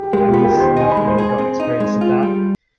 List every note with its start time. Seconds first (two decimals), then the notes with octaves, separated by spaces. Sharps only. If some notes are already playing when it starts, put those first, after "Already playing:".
Already playing: G4 G#4
0.13 G#3 G4
0.28 F4
0.34 B3
0.45 G4
0.55 D#3
0.60 C5
0.77 D#4 G#5
0.91 B5
0.97 G#3
1.07 C5
1.18 G#4
1.38 C4
1.60 D#4
1.80 G#3
2.01 F4
2.23 G3